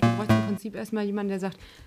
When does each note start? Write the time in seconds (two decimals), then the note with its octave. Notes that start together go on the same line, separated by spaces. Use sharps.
0.02 A#2 A#3
0.29 A2 A3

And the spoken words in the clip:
Du brauchst im Prinzip erstmal jemanden, der sagt,